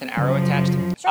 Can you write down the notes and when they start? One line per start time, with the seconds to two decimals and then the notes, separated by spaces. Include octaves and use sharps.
0.17 F#2 C#3 F3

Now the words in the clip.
an arrow attached? Sure.